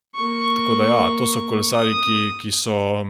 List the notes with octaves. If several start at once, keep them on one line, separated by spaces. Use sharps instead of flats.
A#3 C#6
D#6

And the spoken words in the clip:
Tako da, ja, to so kolesari, ki, ki so